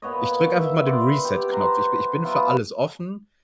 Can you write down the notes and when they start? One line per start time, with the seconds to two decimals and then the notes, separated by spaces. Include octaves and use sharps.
0.02 A#2 B3 C#5 D#5
0.58 E5
0.87 B3 D5 C6
1.24 G4
1.49 B4 C5 A#5 C6
2.24 F#3 B3 E4 F4